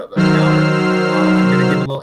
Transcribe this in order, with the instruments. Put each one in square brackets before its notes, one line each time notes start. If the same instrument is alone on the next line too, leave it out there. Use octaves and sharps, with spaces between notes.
[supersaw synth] D#3 F#3 C5 E6 F6 C7